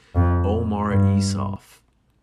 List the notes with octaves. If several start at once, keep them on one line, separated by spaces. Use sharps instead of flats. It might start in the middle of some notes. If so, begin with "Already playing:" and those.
F2
G2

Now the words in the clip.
Omar Isuf,